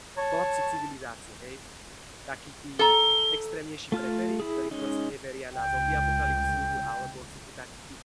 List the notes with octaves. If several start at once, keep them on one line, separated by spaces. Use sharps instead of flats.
C#5 A5
A4 A#5 G7
A3 F4 A5 F6
E4 G#4
G#3 C#4 D#4
C#2 G5